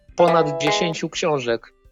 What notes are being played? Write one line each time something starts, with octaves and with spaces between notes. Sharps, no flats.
F5
E3 E5
G#3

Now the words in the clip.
ponad 10 książek